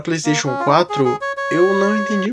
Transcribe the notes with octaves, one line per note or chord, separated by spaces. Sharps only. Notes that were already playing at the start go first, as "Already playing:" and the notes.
A#3
C#4
F4
D#4
G#4
G#4
C#5
C#5